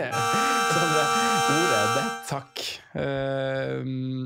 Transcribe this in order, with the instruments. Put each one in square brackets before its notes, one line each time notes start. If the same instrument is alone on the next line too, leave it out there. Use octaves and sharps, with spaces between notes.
[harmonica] A#3 G5 E6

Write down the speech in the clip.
Sondre, ordet er ditt. Takk. Eh,